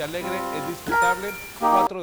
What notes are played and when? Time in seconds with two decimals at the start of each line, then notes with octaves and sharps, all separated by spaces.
0.20 G3 C4 F4
0.91 A#4
1.61 A#3 D#4 G4
1.72 G4